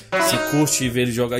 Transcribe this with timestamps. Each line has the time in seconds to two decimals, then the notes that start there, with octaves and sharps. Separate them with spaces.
0.12 F#3
0.19 E4
0.26 F#3
0.33 D#4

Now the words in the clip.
você curte ver ele jogar.